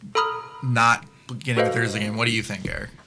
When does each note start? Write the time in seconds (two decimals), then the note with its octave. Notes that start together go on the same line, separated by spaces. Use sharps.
0.15 A4 A#5 B5 D#6 F6
1.57 F#4 A4 B4 C5 D#5 F5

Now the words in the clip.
not getting a Thursday game. What do you think, Eric?